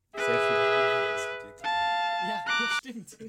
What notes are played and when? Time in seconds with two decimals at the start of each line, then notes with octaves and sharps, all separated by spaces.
0.17 G#4 B4 E5
1.64 F5 A5
2.47 A#5 D6 F#6